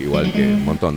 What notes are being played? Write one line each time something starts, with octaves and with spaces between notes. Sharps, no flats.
F#3
F#3
G#3